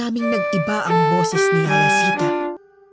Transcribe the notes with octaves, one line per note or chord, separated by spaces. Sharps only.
D5
A4
G4
G3 G#5
D4 F4